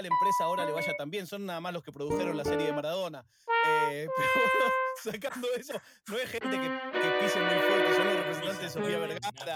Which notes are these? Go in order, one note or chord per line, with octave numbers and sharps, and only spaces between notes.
B5
D4
C#7
G#3 D4 A#4
D4 A4 F5
A#4
C5
C4
D#4 F#4 B4 D5
G#3